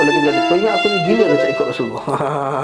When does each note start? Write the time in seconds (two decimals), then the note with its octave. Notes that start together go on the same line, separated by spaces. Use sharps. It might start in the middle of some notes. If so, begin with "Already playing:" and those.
Already playing: A5
0.10 F4
0.30 E4 F5
0.69 F5
1.08 F4 E5
1.18 G4
1.27 B4
1.38 C5